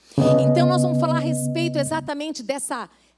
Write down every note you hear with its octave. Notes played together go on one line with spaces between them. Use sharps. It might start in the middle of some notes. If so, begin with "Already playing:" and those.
C#3 B3 D#5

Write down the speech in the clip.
Então, nós vamos falar a respeito exatamente dessa